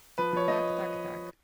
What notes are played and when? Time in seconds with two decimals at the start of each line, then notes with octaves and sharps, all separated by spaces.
0.18 F3 B4
0.33 F3 C#5
0.48 F3 D#5